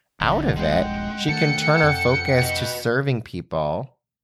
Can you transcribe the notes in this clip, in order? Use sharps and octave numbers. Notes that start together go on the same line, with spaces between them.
D#1 A#1 D3
G#3 F#5 G5
D#3 A3 D4 A4 C#7
F2
B4 D#5